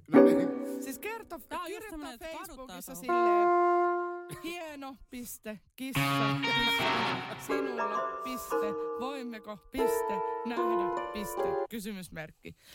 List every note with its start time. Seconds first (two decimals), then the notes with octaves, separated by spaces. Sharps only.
0.14 B3 C#4 D#4 G4 B4 C#5
3.09 F4
5.96 C#3
6.45 A#4
6.79 C3 F#3
7.49 D4 F#4 G4 A4 B4 D5
7.77 B4 D5 E5 A#5 B5 D6
7.94 C5 E5 B5 C6 D6
8.50 D#4 A#4 C5 B5 C6 D6
9.77 E4 A4 A#4 A5
10.56 F4 B4
10.92 B4 D5
11.37 G4 G#4 C#5 F5